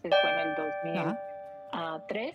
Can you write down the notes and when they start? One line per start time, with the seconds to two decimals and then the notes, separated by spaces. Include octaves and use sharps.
0.12 D5 G5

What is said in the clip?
se fue en el 2003.